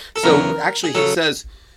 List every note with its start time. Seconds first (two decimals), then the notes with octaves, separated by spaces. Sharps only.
0.16 A4
0.24 E2 C#3 F#3 A#4
0.84 G#4
0.95 C#3 F#3 A4